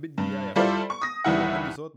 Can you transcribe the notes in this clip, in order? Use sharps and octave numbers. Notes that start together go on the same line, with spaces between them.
G2
G3 E4 F4 A4 C5 D5
C#6
D#6 A#6
D#2 E3 G3 E4 E5 F#5